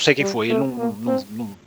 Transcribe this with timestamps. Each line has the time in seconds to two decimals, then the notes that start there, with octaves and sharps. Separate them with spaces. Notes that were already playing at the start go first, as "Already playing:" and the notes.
0.20 G3
0.50 A3
0.78 A#3
1.07 C4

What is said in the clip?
sei quem foi. Ele não, não, não